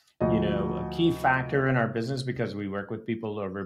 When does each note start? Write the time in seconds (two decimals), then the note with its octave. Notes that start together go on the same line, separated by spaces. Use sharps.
0.21 D2 F3 D#5